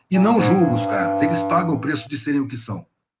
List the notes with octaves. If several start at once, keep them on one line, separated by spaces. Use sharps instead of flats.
A#2
G#2
G2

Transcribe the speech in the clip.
E não julgo os caras, eles pagam o preço de serem o que são.